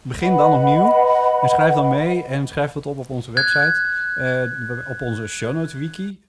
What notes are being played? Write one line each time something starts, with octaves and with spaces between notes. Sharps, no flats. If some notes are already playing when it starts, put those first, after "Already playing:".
B4 D#5 F#5 B5
F#6 G#6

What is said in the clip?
Begin dan opnieuw. En schrijf dan mee en schrijf dat op op onze website. Eh, op onze show notes wiki.